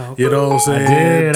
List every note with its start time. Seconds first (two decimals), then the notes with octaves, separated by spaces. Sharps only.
0.24 A4
0.51 G#5
0.86 G#5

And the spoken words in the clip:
You know what I'm saying? did.